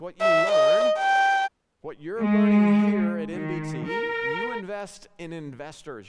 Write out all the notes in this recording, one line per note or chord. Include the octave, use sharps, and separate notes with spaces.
E5
D#5
G5
G#3
D#3
A#4